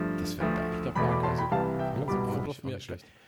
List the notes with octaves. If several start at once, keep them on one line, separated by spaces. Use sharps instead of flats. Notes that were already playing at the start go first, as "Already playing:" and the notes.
Already playing: G2 F3 A3
D2 D3 F3 A3
E2 B2 A3 B5 D6
B5 D6
A5 C6
G5 B5
C2 C3 E3 G3 F5 A5
E5 G5
C2 B2 G3 B5 D6